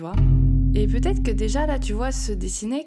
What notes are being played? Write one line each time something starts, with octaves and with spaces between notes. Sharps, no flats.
F#1 C3